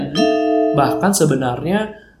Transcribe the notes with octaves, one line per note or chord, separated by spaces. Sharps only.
D#4 A4 E5 F5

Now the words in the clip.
Hmm. Bahkan sebenarnya